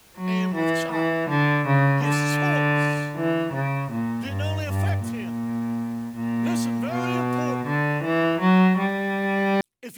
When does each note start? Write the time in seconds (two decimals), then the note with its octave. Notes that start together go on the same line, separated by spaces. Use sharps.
0.16 F#3
0.54 E3
0.91 E3
1.29 D3
1.66 C#3
2.03 D3
3.16 E3
3.53 C#3
3.91 A#2
4.28 G2
4.67 G2
5.04 A#2
6.16 A#2
6.90 B2
7.66 D3
8.03 E3
8.41 F#3
8.78 G3